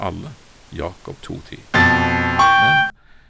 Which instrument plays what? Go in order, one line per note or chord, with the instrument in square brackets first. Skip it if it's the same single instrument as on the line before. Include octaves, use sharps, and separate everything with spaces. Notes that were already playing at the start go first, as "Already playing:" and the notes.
[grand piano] F2 B2 A6
[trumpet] G5 [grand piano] C#6